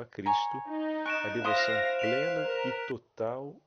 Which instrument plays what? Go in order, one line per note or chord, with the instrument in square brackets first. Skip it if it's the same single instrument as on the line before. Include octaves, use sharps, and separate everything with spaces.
[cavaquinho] C#5 G#5 A#5
[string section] D#4
[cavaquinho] A5 C#6 [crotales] F#6 D7 E7
[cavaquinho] E4 C6 D#6 [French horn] C5 [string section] F5 A#6
[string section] F5 [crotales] B6 D7 F7
[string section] A#4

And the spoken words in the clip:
a Cristo a devoção plena e total